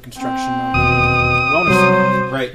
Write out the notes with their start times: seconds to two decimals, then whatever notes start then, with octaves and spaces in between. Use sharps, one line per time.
0.18 C4
0.74 E1 D#2 B2 D#6
1.68 C3 F#3 G3 C5